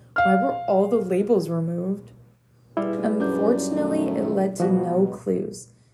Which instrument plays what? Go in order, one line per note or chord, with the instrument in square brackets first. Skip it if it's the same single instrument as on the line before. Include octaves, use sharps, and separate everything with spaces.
[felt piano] F5 F6
[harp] G3 F4 [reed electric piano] E4 [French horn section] G#4 B4
[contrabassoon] F#2 [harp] D4 G6
[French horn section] D#3 A3
[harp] G#2 [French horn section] B2 [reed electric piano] F3 F#4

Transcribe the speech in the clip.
Why were all the labels removed? Unfortunately, it led to no clues,